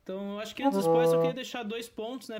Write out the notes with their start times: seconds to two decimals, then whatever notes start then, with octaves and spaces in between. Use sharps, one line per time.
0.63 C#4
0.71 G3
0.80 E3